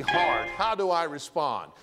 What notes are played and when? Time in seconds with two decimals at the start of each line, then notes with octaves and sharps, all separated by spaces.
0.08 G#5
0.11 G4
0.14 F4
0.17 D5
0.19 C5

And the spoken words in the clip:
hard, how do I respond?